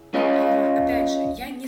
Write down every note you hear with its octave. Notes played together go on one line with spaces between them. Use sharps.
C#4 F4 C#5 D#5